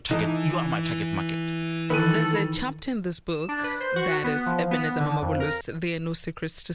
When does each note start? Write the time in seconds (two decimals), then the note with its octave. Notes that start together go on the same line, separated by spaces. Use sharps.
0.11 E3 D#4 A4
1.90 D#3 E3 A4 B4 B5 D#7
3.31 E7
3.48 D4
3.64 B4
3.80 C5
3.96 F#4
4.24 B3
4.46 F3
4.71 B3
5.00 D3
5.22 F2
5.40 A#4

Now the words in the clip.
target. You are my target market. There's a chapter in this book that is Ebenezer Mamabolos, There Are No Secrets to